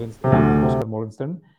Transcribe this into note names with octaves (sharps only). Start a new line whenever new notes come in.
C3
D2 D3
C3